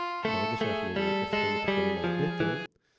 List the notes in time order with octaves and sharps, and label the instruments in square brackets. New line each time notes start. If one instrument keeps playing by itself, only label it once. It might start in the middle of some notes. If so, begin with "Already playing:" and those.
Already playing: [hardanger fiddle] F4
[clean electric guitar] A3 [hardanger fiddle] A4
[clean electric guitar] A3 [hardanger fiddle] G#4
[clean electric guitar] G3 [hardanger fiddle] A4
[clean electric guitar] G#3 [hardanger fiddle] A4
[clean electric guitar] G3 [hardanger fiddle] G#4
[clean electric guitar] F3
E3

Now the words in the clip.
ברגע שאנחנו הופכים את החולים על הבטן,